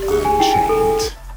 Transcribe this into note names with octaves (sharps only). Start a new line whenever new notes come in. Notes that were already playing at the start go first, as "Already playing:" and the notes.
Already playing: G4
G#4
G#5
E4 G5
G#5
A4